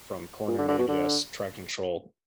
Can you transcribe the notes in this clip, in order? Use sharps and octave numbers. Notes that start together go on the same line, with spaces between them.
A#2
D3
D3
B2
D3